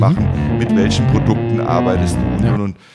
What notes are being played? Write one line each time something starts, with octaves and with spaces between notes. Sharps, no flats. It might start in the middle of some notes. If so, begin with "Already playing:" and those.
F1
D2
A#2
A3
F#1
C3
G1
A#2
B2
F2
B1
C2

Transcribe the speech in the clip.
machen, mit welchen Produkten arbeitest du und ja. und und,